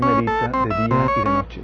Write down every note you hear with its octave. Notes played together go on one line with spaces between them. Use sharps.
C#4
A4
C4
E5
C3
C#5
C#4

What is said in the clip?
medita de día y de noche.